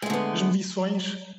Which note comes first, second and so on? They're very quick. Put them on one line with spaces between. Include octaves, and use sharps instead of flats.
G#3 A3 D3 B3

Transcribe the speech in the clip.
as medições